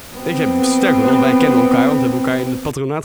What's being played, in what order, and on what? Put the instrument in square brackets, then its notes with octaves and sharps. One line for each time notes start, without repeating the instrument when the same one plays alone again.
[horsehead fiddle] B3 C4